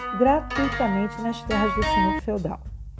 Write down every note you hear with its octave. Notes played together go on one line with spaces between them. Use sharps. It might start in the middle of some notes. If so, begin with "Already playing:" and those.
Already playing: B3
B3
A#3
B3
A#3
C#4
D#4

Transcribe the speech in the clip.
gratuitamente nas terras do senhor feudal.